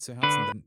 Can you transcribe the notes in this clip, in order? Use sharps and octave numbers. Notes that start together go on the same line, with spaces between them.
D3 B4